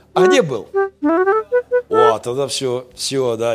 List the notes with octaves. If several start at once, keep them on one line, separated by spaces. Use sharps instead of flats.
F#4
G4
D4
E4
F#4
G4
A4
B4
B4
A4